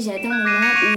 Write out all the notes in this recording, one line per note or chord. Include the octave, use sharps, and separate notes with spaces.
D7 E7
F#6 G#6
D6 F#6 A#6 C7 D#7
G#6 A#6 C#7 D#7 F7
C#6 D7 D#7 F7